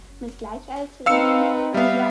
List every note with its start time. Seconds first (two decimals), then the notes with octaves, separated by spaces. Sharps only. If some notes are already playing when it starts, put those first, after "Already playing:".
1.06 C4 D#4 B4 F5 E6 C#7
1.74 G3 B3 E5 F5